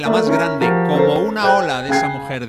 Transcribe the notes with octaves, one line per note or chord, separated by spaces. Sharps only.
A3 A#3 D5 E5
C#4 E4 A#4
F3 F#4 G4 A#4
C#4 D4 A4 A#4 C5
G#4 C5 D#5 G5 F#6
C#3 G#4 G5 G#6 C7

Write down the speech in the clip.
la más grande, como una ola de esa mujer